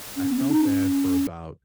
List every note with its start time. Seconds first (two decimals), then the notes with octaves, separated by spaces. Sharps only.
0.16 C#4
0.30 B3
0.38 C#4
0.49 D#4
0.61 C#4